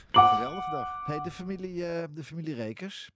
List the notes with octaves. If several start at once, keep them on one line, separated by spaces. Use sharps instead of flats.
F#5 D6 F#7